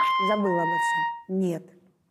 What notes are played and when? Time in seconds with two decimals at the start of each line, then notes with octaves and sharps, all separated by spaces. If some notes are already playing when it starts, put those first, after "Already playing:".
Already playing: C6
0.47 A#5